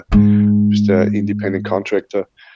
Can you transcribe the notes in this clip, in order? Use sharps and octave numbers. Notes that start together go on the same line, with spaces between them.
G#2 G#3